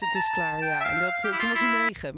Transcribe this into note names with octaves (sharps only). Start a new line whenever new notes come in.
A#5
A5
G5
E5
F5
F5
G4
E4
F4
E4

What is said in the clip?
het is klaar, ja. En dat, uh, toen was hij negen.